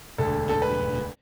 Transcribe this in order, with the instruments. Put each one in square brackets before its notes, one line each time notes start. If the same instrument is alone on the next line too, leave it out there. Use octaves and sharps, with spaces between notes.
[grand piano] E1 D2 D3 A4
A4
B4